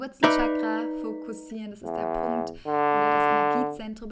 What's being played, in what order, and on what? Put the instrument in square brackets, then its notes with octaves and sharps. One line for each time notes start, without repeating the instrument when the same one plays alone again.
[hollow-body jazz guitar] D#4 B4 D5 E5
[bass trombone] E2
D3